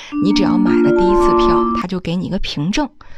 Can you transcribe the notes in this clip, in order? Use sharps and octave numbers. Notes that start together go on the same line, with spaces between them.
D4
A#3
A#3
F4
F4 D5
A5
F4
C6
A#3 D6
A#3
E4 D6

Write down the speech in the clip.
你只要买了第一次票，他就给你一个凭证，